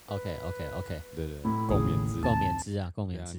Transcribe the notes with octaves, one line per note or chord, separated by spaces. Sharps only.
B4
A2 E4
A1 D#2 C#3 G#4
D#2 C3 A5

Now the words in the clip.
OK OK OK，对对对，共勉之。共勉之啊，共勉之。